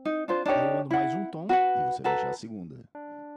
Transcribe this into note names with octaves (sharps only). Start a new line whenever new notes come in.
D#4
D4 F4 C5
D4 D#4 G4 C#5
E4 F#5
F#4 B4 F#5
F#4 A4 B4 A#5